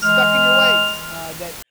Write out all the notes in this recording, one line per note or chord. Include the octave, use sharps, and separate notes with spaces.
E3 G#3 F6